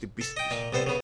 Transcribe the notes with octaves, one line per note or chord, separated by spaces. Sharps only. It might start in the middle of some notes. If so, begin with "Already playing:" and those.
A4
D#5 G5
A#2
C2 B3 A4 C5
C#3 B3